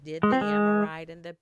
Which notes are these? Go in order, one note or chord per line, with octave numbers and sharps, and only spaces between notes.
G#3
C4
G#3